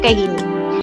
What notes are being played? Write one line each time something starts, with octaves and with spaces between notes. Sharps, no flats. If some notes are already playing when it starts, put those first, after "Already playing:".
Already playing: G4
E3 G3 D4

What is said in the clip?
kayak gini.